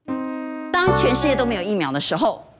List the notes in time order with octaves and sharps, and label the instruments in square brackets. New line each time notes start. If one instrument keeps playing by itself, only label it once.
[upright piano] C4 [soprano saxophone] D#4
[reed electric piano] C2 [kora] D4 F#4 [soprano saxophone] A4
[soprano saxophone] C#4